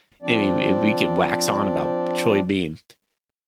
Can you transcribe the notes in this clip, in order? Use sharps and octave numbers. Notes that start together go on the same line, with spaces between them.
F3 C4 D4 D5